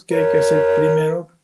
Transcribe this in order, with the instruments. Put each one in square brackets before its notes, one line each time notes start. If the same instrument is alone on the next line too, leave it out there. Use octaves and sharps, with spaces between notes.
[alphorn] A#4 [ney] C#5